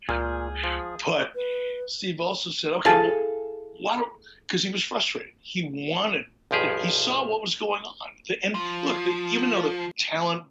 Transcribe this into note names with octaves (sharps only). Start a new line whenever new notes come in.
C#2 A#2 G#4 F6 G6
F3
B4
E4 G#4 A4 F5 G#5 A5
B1 G2 F3 G4 G#4
F3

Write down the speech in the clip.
but Steve also said, okay, well, why don't, because he was frustrated. He wanted, you know, he saw what was going on. The, and look, the, even though the talent